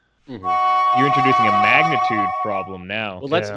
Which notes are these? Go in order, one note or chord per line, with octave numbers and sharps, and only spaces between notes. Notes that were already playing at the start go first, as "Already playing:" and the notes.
D#5 F#5 C#6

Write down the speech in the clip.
Mhm. you're introducing a magnitude problem now Well, let's Yeah.